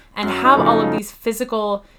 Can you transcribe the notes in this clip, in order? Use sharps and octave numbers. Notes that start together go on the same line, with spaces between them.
F#2
D#4
C#3 F3 A3
D#4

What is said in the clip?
and have all of these physical